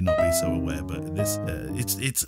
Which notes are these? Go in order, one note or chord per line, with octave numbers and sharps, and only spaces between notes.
D#5
F2 E5
C3 D#3
F#2
D#3
G#2 D#5
D#3
G2